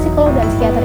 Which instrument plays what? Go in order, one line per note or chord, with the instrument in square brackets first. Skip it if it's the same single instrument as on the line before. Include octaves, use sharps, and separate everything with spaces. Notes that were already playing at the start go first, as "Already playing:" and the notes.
Already playing: [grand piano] F#3 E4 [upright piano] D#4
[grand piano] A2
B3